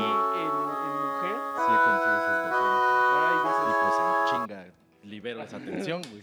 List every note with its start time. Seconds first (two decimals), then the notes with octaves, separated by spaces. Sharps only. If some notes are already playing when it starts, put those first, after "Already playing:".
Already playing: C#4 F#4 A4 E5
0.64 C#4 G#4 D#5
1.57 E4 B4 F#5
2.50 F#4 B4 D#5
3.43 E4 G#4 C#5 G#5